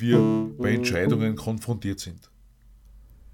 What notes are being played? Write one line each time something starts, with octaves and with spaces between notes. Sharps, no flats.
A2 D3 A3 D4 A4
B2
D3 A3 D4 A4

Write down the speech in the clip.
wir bei Entscheidungen konfrontiert sind.